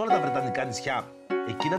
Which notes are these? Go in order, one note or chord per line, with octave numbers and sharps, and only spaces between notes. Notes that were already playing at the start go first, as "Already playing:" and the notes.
C#4 F#4 B4 F#5
C#4 F#4
A#5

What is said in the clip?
όλα τα Βρετανικά νησιά εκείνα